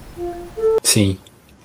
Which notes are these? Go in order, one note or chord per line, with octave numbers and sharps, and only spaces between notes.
F4
A4